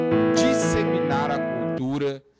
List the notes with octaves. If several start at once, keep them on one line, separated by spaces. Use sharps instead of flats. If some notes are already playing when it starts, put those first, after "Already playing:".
Already playing: E3 B3
A2
E4
E3
B3
A2
E4
E3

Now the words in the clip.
disseminar a cultura